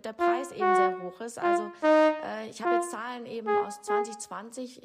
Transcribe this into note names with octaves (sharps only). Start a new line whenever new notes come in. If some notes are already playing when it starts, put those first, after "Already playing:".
F4
F#4
F4
D#4
F4
G#4
G#4